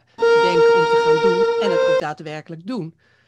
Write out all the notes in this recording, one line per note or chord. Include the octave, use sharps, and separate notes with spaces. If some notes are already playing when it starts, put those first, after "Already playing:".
A#4
A#4
C5